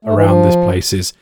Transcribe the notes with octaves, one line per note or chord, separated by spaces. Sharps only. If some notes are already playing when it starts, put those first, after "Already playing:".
A3
E3
F3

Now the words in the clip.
around this places